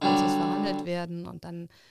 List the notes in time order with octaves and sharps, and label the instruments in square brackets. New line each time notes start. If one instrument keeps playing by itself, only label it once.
[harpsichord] D3 F#3 G3